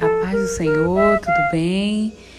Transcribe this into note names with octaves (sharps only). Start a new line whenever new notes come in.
A4
A#4
A#4
E5
F5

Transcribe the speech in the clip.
A paz do Senhor, tudo bem?